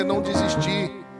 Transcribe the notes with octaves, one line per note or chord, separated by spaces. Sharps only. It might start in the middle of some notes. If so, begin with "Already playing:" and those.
Already playing: C#4
E1
D#2 D#4
D#3